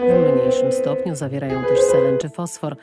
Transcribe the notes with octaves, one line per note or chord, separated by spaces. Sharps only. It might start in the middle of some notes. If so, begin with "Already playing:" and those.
Already playing: B3
C4
C4
G#4
B4
C5
B4